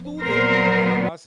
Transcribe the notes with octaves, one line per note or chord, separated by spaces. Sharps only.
A#2 F#3 B3 A#4 C5